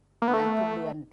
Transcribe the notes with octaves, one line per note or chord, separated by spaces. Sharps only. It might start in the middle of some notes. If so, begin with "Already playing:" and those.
A#3
B3
A3